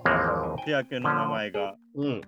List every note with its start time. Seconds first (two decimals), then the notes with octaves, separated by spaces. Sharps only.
0.05 D#2 E3 F3 G#3 A#3 C4
0.58 G5 G#5
1.04 D3 F3 C#4
1.54 G#4